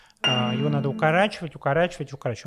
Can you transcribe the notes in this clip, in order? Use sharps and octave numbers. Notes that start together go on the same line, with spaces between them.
A#1 A3 F7